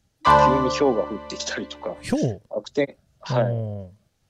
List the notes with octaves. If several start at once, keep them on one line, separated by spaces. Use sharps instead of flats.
D2 D4 C5 D5 B5